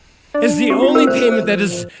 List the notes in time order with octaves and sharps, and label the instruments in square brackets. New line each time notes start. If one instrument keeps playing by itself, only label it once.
[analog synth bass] D4
[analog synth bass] C4 [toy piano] G4
[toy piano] F4
[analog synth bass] C4
[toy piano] A#4
[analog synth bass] A3 [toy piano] C5
[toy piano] C5
[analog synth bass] F3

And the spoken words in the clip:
is the only payment that is